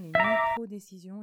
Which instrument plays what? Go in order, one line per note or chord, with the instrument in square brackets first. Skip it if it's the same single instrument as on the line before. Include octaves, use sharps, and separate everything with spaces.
[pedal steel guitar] E5
A#5
D6